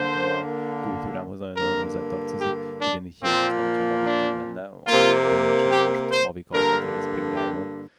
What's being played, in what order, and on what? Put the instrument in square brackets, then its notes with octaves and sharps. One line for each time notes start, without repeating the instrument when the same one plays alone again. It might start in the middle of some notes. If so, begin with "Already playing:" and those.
Already playing: [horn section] D3 A#3 C5
G2 D3 A#3 A#4
G4
D4
A#2 F3 A#3 C4
D4
C3 A#3 F4
G4
C5
G2 D3 A#3 A#4
G4